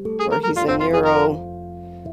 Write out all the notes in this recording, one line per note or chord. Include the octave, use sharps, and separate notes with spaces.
G#4
A#4
A#4
F4
C4
F4
G#4
A#4